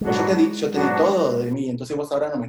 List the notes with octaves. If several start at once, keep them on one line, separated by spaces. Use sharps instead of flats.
G#2 F#3 G#3 B3 D4 F#4
G#2 F#3 B3 D4 F#4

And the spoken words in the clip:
Pues yo te, di, yo te di todo de mí, entonces vos ahora no me